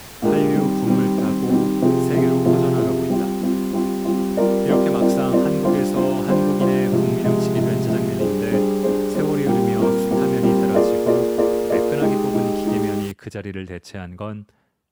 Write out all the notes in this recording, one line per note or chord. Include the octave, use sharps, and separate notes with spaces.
A#2 G#3 D4 G4 A#4
D#3 G3 C4
D#3 G3 C4
D#3 G3 C4
D#3 G3 C4
C3 F3 C4 F4 G#4
C3 F3 C4 F4 G#4
C3 F3 C4 F4 G#4
C3 F3 C4 F4 G#4
G3 C4 F4
G3 C4 F4
G3 C4 F4
G3 C4 F4
G3 C4 F4 A#4 D5
G3 C4 F4 A#4 D5
G3 C4 F4 A#4 D5
G3 C4 F4 A#4 D5
G3 D4 F4 C5
G3 D4 F4 C5
G3 D4 F4 C5
G3 D4 F4 C5
C3 F3 G#3
C3 F3 G#3
C3 F3 G#3
C3 F3 G#3
G3 D4 G#4 C5
G3 D4 G#4 C5
G3 D4 G#4 C5
G3 D4 G#4 C5
A#2 G3 C4 G4 A#4
A#2 G3 C4 G4 A#4
A#2 G3 C4 G4 A#4
A#2 G3 C4 G4 A#4
A#3 F4 G#4 D5
A#3 F4 G#4 D5
A#3 F4 G#4 D5
A#3 F4 G#4 D5
G#3 D#4 G4
G#3 D#4 G4
G#3 D#4 G4